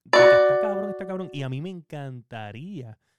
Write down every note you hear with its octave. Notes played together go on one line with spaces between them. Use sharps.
F#4 D5